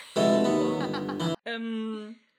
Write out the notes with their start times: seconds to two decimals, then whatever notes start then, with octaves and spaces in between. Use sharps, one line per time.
0.16 F1 B2 G#3 A3
0.44 D#2 B3
0.78 G1
1.20 E3